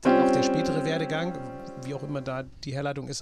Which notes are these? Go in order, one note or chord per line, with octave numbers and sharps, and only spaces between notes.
G3 C4 C#4 F4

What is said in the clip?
dann auch der spätere Werdegang, wie auch immer da die Herleitung ist.